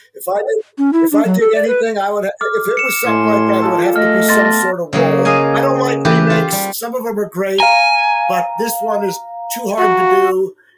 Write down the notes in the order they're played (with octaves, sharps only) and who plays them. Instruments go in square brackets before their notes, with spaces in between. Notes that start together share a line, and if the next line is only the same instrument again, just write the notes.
[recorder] C#4
E4
D4
F#3
A4
D5
B4
[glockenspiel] D6 F6
C#7 E7
[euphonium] A2 [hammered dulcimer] G#5 [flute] C6
[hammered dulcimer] F3 G#3 A4
[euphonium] A3 [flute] D#5 [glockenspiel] F6
[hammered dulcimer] B2 A5 [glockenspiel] C6 A6 A#6
[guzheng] C#3 F#3 A#3
G#4 D#5 F5 G#5
E3 G4 B4
F4 C5
G3
[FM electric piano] F5 A#5 [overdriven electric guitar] G#5
[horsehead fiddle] F#4